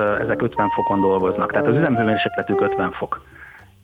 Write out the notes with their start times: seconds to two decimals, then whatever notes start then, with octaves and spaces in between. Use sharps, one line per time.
0.11 D2
0.56 A#5
1.19 G#2
1.51 D3
1.94 F5
2.51 G4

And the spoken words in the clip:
ezek 50 fokon dolgoznak, tehát az üzemhőmérsékletük 50 fok